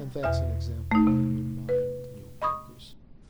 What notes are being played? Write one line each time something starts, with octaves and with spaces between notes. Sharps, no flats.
E2 B2 E5 F6
A3 D#4
C3
B4
D#5 B5 C#6 D#6